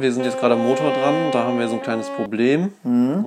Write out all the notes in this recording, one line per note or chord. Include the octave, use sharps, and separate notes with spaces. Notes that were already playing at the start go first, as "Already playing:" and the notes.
C4
C#4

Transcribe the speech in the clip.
Wir sind jetzt gerade am Motor dran. Da haben wir so ein kleines Problem.